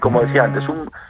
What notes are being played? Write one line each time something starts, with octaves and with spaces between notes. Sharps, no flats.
A2
E3
C#3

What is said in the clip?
Como decía antes, un,